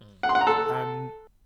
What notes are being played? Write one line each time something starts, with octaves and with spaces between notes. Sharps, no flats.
F#5
C6
F#5
A#5
A4